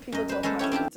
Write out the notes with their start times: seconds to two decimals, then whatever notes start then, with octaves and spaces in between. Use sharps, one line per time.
0.12 F#2 D#5
0.29 B4 C5
0.43 G#3 C#4 A4 B4 C5
0.59 C#4 E4 G4 C#5
0.72 C4 D4 F4 G4